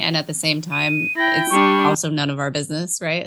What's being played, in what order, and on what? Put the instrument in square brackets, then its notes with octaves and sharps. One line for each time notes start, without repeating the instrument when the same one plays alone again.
[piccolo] D#7
[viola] E4 G5 [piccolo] A#6
[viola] G3 D4 [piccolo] C#6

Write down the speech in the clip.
And at the same time, it's also none of our business, right?